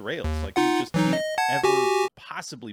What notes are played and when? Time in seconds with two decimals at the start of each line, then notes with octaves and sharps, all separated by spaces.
0.24 D#2
0.56 D#4 F4 F#5
0.94 E3 F#3 D#4
1.13 D#5
1.38 F#5 A5 G#6
1.63 F#4 G4 G#5